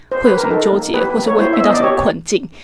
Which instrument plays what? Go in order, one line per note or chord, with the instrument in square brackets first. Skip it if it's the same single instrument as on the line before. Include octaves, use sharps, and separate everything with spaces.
[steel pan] C5
B4
A#4
D#4 A4
A#3
G4 B4
A#3
C#5
E4 C5
E5
B3 D#5
D5
G4 C#5